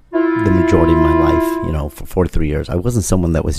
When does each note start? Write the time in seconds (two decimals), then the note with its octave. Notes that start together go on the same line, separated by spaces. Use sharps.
0.13 E4 F4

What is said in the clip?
the majority of my life, you know, for 43 years, I wasn't someone that was